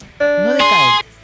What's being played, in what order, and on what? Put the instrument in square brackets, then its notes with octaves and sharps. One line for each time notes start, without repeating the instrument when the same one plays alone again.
[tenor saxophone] D4
[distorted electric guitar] G#4 [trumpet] C6